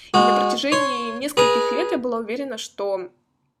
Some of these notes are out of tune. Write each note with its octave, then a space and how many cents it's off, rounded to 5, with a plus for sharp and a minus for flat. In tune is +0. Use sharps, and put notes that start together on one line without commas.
G#3 -25 F#4 -20
C#5 +0 C6 +0
G#4 +0 B4 -25 A#5 +0